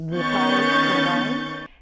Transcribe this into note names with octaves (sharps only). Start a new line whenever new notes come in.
D#3 B3 C#4 C#6 G6 A6